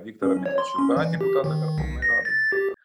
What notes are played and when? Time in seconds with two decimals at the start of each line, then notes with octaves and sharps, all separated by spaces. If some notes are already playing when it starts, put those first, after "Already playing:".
0.23 C#4
0.46 C#5
0.58 C6
0.79 C#4
0.97 E3
1.21 G4
1.44 D#3
1.78 B1
2.02 A#6
2.25 A6
2.52 G4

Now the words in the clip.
Виктора Медведчука, депутата Верховной Рады.